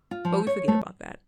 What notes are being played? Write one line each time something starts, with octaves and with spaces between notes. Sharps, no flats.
F4
F3
C#5
A3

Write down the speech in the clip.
But we forget about that.